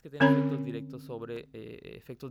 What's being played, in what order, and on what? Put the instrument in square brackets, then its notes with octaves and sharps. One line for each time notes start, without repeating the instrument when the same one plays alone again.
[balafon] D3 C4 C#4 C#5 A#5 B5